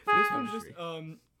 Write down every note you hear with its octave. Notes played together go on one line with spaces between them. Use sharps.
G#4